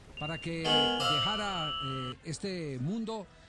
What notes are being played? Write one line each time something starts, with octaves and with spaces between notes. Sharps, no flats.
F7
D#3 G#3 B3 G#6 F#7 G7
C5 D#5 F5 D6 E6 F7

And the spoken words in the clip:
para que dejara eh, este mundo